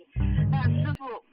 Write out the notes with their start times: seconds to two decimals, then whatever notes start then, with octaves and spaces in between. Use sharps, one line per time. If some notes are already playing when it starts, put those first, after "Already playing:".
0.16 B1 G2
0.37 G#2 D3 D#3 G#3
0.64 G2 D3 A#3